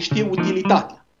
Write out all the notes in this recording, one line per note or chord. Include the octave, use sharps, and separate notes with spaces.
C#3
F3 A#3 D#4
G3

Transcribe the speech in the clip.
știe utilitatea.